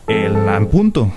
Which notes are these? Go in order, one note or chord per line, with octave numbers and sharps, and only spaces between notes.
G#2 F3 G#3 C4 A4
A4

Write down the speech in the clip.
en, en punto